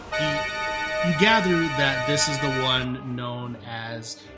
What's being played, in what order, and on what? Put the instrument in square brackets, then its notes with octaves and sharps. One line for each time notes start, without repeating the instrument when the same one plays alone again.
[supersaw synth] D#5 A5 F#6 A#6 C#7 D7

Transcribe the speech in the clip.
he, you gather that this is the one known as.